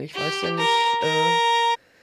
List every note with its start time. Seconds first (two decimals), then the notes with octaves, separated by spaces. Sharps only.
0.15 G4
0.58 A#4
1.02 A#4